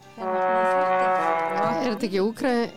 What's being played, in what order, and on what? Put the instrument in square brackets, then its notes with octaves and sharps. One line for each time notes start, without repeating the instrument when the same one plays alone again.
[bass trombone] F#3
F#3
E3
E3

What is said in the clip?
hérna, nei þetta er Er þetta ekki úkræ,